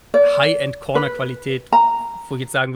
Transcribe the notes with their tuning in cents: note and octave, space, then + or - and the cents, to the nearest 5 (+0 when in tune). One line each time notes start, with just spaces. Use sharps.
D5 -35
B4 -10
A#5 -5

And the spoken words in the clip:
High-End-Corner-Qualität, wo ich jetzt sagen